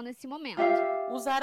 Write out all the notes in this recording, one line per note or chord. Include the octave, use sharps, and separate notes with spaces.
F4 G4 E5 F5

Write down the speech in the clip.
nesse momento. Usar